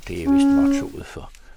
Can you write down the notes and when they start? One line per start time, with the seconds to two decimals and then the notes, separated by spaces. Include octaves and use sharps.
0.25 C#4